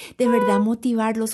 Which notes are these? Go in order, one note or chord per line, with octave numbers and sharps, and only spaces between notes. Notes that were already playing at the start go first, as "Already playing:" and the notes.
B4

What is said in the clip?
de verdad motivarlos.